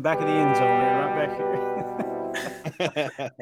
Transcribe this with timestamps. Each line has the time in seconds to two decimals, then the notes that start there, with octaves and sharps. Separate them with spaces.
0.13 B2 G3 G4 B4
1.35 B2 G3 G4 B4
1.97 C4 E4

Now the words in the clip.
back of the end zone, Aaron, right back here.